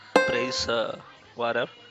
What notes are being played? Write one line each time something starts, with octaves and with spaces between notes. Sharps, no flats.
C5